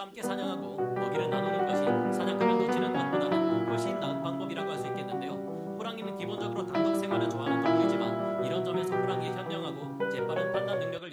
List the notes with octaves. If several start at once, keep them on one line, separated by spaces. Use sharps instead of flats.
G3 B3
G3 C#4
G3
B2 F#4
G3 G4
B2 A#4
G3 G4
G3 G4
F#4
G3 D4
A#2 B3
G3
G3
F#3 A#3
F#3
B3
F#3
C#3 C#4
F#3 D4
F#3 E4
A#2
A#2
G3
C#3
C#3
G3
G3 G4
B2
G4
G3
C#3 F#4
G3
E3
G3
G3
G3
A#2
A#2
F#3
G3 E4
G3
A#2 E4
A#2
A#2 C#4
A#2 E4
G3
A#2
G3
B2
F#3
F#3
B2 G4
B2
F#3
E3
C#3
C#3
G3 B4
B2 A#4
G3 C#5
B2 D5
B2 C#5